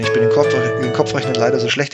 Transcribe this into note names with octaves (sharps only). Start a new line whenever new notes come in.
A2 C#5
E3 D5
F#3 F#5
A2 E5